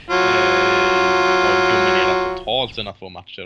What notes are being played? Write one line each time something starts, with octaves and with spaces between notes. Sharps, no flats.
F#3 F4